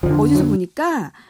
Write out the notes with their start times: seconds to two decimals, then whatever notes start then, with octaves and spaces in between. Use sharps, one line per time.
0.03 F2 D3 F3
0.35 F#3